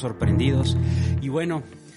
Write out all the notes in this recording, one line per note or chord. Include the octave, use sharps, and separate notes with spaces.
F2 B2 E3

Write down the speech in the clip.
sorprendidos. Y bueno,